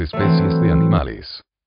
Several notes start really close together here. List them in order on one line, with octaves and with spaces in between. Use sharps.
A3 F#3 C4 E3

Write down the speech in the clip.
especies de animales.